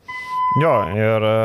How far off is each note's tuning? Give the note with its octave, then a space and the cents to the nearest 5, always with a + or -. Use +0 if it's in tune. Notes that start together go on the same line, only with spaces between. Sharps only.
B5 +35